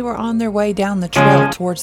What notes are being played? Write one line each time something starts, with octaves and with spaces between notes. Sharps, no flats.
C#3 F3 G#3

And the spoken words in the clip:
were on their way down the trail towards